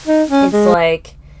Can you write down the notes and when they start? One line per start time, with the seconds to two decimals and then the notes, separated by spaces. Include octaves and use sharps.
0.07 D#4
0.30 C#4
0.53 G#3